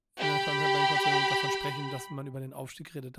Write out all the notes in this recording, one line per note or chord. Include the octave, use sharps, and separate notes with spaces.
G4 B5